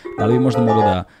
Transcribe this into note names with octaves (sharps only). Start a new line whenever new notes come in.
F4 G4
C#4 A4 F5 D#6
A5
A4 A#4 C5 F5 A5 A#5
D#5 E5 G#5 B5 D6 D#6
C5 D5 F#5 G#5 A5